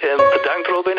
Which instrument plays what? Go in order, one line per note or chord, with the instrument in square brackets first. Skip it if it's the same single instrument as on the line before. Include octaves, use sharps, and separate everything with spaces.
[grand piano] C#5